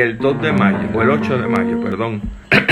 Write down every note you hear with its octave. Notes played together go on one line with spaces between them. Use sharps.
C3
A#2
A2
G2 G3
F2 A2
G2 A#2 A3
G2
A#3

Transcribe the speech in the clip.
el 2 de mayo, o el 8 de mayo, perdón.